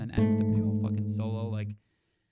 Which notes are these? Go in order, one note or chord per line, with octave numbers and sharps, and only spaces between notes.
G#2 A3